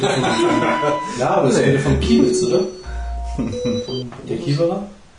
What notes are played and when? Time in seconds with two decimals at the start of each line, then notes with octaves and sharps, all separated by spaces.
0.19 D#4 B5
1.63 D3
1.87 D2
2.07 F#4
2.85 A#1
3.53 B4
3.88 G4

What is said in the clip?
kommt ja aber das Nee. kommt ja vom Kiebitz, oder? Der Kieberer?